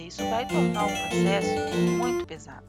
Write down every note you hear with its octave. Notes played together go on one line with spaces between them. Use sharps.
G2 D5
F3 A#3 F5
G5
G2 F5
D5
E5
F3 A#3 A4
A4
G2 A4
D4
D4
F3 A#3 E4
F4
F4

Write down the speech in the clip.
Isso vai tornar o processo muito pesado.